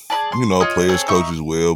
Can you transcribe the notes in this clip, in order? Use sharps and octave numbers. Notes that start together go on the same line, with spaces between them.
G#4 B4 D5 A5
C6
F4 C#5 D#5
C4 G#4 A4 C#5
D#4 E5 C#6